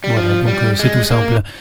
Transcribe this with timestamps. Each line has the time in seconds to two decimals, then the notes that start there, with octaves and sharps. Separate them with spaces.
0.04 G3
0.17 F3
0.48 G3
0.79 G#3
1.10 A#3